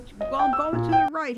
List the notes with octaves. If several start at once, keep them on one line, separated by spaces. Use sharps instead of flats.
D#5
G5
E6
A#2
G5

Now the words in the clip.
To, well, I'm going to the right.